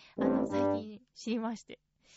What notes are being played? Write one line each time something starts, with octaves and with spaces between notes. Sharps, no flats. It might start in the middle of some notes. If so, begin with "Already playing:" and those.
A1 G2 G3 C4
G2 G3 D4